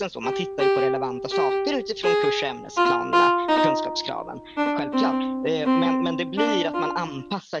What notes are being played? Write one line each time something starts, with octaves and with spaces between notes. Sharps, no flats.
G4
G4
G4
G#4
F4
F4
D#4
D4
C4
C4
D4
F4